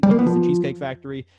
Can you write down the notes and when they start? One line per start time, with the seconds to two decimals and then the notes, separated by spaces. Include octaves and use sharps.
0.03 G3
0.11 A#3
0.19 B3
0.27 F3